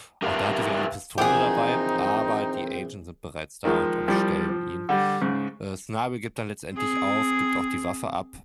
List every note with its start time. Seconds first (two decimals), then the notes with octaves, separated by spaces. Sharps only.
0.22 D#4 G4 A#4 B4 E5 F5
1.18 A#1 E3 C4 D#4 G4 G#4 F#5
3.65 D#3 F3 G#3
4.08 C2 F3 G3
4.49 F3
4.89 D3 G3
5.21 G#2 C#3
6.74 C4 G#4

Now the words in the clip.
Auch da hat er wieder eine Pistole dabei, aber die Agents sind bereits da und umstellen ihn. Äh, Snabel gibt dann letztendlich auf, gibt auch die Waffe ab.